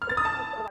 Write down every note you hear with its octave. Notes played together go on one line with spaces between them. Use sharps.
F6
A6
D#6
A5